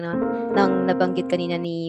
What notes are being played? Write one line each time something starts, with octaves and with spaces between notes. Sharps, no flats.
C4
A#3
A#3
C4